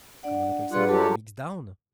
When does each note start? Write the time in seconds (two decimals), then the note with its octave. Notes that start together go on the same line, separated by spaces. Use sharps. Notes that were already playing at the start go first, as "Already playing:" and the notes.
0.23 D4 D5 F#5
0.71 G3 D4 F4 G#4 B4 F#5
0.89 F#3 G#3 F4 G4 A4 A5